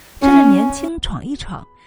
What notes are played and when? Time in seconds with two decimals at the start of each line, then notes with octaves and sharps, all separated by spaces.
0.22 C#4